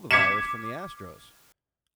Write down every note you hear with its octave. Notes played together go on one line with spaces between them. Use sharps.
D6 G#6 B6 C#7 E7